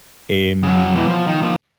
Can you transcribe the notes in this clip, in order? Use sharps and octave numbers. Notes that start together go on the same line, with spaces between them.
C#3 F#3
B2 E3
F3
D#3
F3 A#3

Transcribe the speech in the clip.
Em,